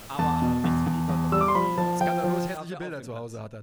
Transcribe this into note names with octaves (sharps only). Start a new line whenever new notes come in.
E2 A5
B2
E2
E2
E2
G3 E6
D6
C6
F3 B5
F3 A5
F3 G5
F3